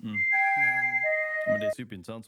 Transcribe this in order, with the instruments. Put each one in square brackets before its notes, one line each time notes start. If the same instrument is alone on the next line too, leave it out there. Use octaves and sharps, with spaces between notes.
[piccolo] C7
[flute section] G5 G#6
D#5